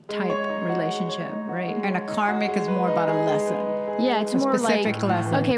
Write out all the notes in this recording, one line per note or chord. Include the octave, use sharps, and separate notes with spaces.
G#3
C#5
D#4
F#4
G#3
C#5
D#4
F#4
G#3
C#5
D#4
F#4
G#3
B4
D#4
G#4
G#3
B4
D#4
G#4
G#3
B4
D#4
G#4
A2
A2
E3